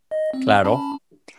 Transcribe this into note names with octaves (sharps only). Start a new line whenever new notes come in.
D#5
C4
C#4 A5 B5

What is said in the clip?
Claro.